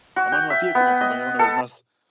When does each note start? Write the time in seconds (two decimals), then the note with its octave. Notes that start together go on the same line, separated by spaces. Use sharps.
0.16 F#4
0.32 G5
0.50 E5
0.75 B3
1.01 D#5
1.39 A4